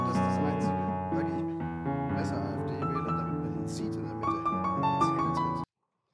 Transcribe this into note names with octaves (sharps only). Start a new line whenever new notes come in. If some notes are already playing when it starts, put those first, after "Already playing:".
Already playing: F#2 B2 C#6
F#2
D3
F#2
F#2
E3
E3
E2
C#3
G2
G2
D3
E2 E6
D6
E2 E6
D3
A2
A2
E3
C#6
E3 D6
D6
F#2
C#6
C#3
A5
E3 D6
C#6
E2
B5